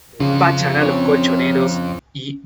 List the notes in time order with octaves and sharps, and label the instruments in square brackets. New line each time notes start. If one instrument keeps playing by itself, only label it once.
[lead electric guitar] F2 F4 [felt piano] C#3
[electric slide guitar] C4 C#5